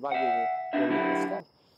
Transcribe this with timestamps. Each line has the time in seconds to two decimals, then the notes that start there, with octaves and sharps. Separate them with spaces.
0.12 E5 F#5
0.73 B3 D4 D#4 E5
0.89 D3 F#3 E4 F#4 G4